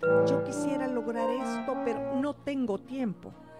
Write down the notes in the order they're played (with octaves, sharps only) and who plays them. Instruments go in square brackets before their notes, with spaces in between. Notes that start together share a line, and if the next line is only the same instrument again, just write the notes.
[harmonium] A2 E3 G3 [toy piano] B4
[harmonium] D4
C5 A#5
A#3 E5 G5
C#4